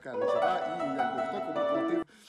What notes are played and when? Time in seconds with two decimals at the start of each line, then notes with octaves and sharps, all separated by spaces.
0.14 B4
0.21 C#5
0.28 D5
0.35 E5
0.42 F#5
0.61 E5
0.80 E5
0.99 F#5
1.18 E5
1.37 E5
1.56 D5
1.74 E4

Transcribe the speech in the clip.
кажучи та, і якби хто кому платив,